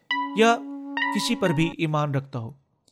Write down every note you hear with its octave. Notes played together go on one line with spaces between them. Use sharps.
C#4 B5
A#5
B5
A#5